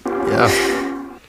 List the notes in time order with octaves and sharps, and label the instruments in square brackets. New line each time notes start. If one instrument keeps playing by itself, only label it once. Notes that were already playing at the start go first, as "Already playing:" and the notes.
[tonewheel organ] B3 C#4 F4 G4